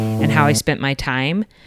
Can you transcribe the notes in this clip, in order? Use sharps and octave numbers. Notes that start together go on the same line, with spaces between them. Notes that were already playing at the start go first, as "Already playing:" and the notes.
Already playing: A2
A2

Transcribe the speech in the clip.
and how I spent my time,